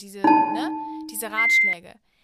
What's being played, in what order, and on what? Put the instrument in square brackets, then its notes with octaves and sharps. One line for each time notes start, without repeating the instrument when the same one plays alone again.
[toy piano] D#4 A5
[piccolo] C7